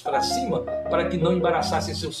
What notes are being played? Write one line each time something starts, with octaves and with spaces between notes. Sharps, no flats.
F#5
D#2 D#3 G#3 C#4 F4 G#5
F5
B4
D#5
D#2 D#3 G#3 C#4 F4 D#5
C#5
B4
B4
F#2 F3 G#3 F#5